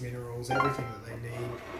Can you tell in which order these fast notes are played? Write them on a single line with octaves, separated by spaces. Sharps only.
G5 F6 C6 E6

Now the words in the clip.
minerals, everything that they need.